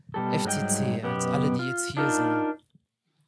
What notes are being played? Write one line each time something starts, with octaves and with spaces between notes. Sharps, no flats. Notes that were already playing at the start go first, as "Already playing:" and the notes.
B2 G3 A4
G#2 F#3 G3 D#5 G5
F#2 B2 B3 G4
F4
D4 D#4 F4 A#4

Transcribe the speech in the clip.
FCC, als alle, die jetzt hier sind,